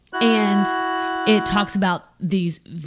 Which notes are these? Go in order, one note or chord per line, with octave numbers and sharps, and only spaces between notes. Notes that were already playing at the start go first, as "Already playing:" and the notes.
E4 F#4 F#6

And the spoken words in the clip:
and it talks about these.